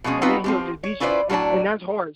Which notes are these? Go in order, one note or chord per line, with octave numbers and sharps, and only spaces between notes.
B2 F3 G#3 A#3 C#4
B3 C4 D#4 F4 F#4 B4
F3 C4 G4
C#5
C#4 E4 F4 B4 C5 D5
A2 F#3 C#4 D4 A5